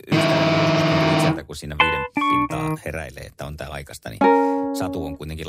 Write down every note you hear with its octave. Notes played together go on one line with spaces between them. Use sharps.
D#3 E4
B4 A5 C6
D4 C#6
D#3
C#4 A#4